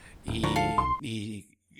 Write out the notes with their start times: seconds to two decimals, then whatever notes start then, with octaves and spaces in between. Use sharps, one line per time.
0.28 D#1
0.43 D2 D3 F3 A#4 B4 C#6
0.56 A4 F5
0.78 B1 C6